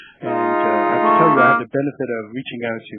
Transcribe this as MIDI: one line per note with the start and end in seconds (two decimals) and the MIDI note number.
0.24 1.58 56
0.24 1.58 63
0.24 1.58 65
1.03 1.33 57
1.35 1.55 58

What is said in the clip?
and uh, I have to tell you, I have the benefit of reaching out to